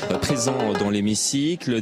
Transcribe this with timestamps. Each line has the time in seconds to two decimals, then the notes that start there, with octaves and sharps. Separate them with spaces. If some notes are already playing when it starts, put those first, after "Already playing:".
0.02 G#3
0.14 C#3
0.29 D5
0.48 C#3
0.60 A3
0.75 G#4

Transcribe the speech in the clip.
présents dans l'hémicycle.